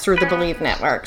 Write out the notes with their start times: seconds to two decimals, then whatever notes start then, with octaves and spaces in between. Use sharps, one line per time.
0.18 B4
0.23 C#4
0.28 B3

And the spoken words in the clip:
through the Believe Network.